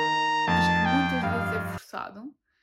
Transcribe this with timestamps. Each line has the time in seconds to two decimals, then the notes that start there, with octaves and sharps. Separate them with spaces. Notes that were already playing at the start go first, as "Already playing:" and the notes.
Already playing: D#3 A#5
0.47 F2 A5
0.86 G5
1.23 G2 F5